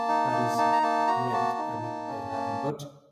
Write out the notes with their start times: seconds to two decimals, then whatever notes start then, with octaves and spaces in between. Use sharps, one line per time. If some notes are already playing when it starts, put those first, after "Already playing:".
Already playing: A#3 A5
0.08 D#4
0.32 A#3
0.58 D#4 A5
0.73 A#5
0.82 A#3 A5
1.07 F#4 A#5
1.32 A#3 A5
1.58 D#4
1.82 A#3
2.07 C#4
2.33 A#3